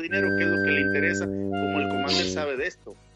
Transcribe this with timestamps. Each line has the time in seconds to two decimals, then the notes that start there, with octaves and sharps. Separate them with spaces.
0.11 G2 G6
1.51 F5
2.05 F#2